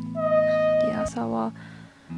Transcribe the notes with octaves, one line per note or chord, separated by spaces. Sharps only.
D#5